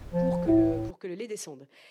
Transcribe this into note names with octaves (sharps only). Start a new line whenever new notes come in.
F3
A2 E4